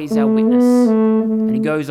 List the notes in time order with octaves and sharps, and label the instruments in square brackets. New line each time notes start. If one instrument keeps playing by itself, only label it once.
[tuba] A3
B3
A3
A3